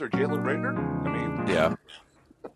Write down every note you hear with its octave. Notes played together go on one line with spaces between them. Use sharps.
A#2 F#3 C#4
D4
D#4
E2 C#3 F3 G#3
D4
A#2 F3 G#3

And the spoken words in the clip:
or Jalen Reagor? I mean, yeah.